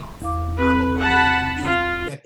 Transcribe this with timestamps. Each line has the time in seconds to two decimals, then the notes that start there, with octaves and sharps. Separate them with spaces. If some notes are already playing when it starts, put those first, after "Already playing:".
0.22 E2 F5 D6
0.59 C4 B4
0.99 F#5 A5 B5
1.64 F4